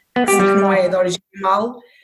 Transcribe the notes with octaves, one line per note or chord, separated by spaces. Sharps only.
B3
G4
G3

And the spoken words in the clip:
que, que não é de origem animal,